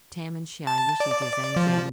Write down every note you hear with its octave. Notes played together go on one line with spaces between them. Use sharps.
A5
D5
F3